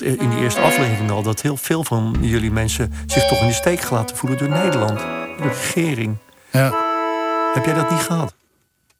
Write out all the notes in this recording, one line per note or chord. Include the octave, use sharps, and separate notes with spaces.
G#3
B3 C#4 F4 C#5
D2
C#5 G5
B3
C#5
F3 F#3 C#4 D4 F6
E2 E3 E4 C#5 D#6
C4 D4 B4 C#5
E4 A4 B5 E6